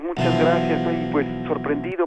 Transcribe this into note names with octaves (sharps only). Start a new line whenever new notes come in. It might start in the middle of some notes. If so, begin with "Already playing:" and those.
B1 E3 F3